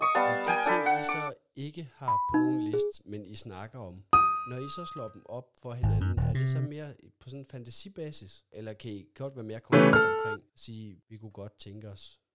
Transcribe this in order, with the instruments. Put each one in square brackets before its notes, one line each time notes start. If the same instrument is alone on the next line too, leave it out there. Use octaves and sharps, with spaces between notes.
[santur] D#5 C#6 D#6
G3 B3 F5 A5
A#4 G5 G#5
D4 A4 A5 B5
F#5
D6
[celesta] B5
D#4
G#4
[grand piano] D#6
[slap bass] G#1
F#2
D#1
C3
[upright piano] C#3 E3 A3 G4 B4 C#5
A4 F6